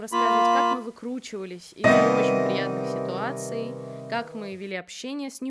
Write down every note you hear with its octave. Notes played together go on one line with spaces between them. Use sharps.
A#3 F4 B5
C3 D#3 E3 G3 B3 D#5